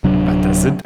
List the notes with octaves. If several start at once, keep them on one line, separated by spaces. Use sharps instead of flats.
D1 C3 F#3 D4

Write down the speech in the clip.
Ja, das sind,